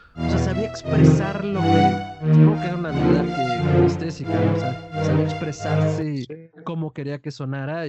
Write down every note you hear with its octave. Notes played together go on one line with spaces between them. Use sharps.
E2 B2 F5
E5
F2 C3 D#3 D#5
E5
G2 E3 F#5
D#2 D#3
F5
D#2 D3 F3 F#5
F5
F#2 D3 F3
G#2 E3 F5
F5
G2 D#3 F5
F5
G#2 D#3 F5